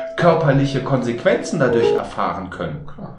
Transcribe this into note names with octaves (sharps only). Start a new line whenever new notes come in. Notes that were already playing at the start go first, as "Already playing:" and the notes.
Already playing: E5
E5
C#5
A#4
G#4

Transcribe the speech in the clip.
körperliche Konsequenzen dadurch erfahren können.